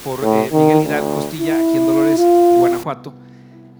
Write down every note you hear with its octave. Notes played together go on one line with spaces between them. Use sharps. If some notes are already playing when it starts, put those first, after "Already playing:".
A2
D#3
D2
E4
F4